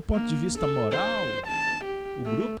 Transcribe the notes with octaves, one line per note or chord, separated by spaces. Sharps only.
A#3
A4
C5
A5
G4
A3